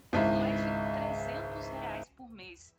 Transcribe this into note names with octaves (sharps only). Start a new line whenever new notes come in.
G#1 C#2 E4